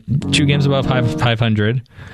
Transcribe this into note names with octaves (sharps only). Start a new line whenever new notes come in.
F#1 F#2 C#3
F#1 F#2 C#3
F1 D#2 D#3 A#3 D#4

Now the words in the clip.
two games above five hundred.